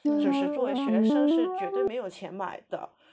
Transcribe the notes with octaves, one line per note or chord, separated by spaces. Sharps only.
D4
C#4
D4
B3
C#4
B3
C#4
A3
D4
E4
F#4
G4
G4